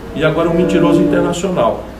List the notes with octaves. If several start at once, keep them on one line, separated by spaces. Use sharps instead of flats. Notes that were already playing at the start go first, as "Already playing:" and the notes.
Already playing: F#2
C#3 E4
E3 E4
F#2 D4
F#2
C#3